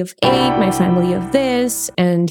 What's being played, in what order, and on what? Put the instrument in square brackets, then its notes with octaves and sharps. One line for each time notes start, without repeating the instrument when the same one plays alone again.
[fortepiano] C2 G3 D4 F#4 G5 B5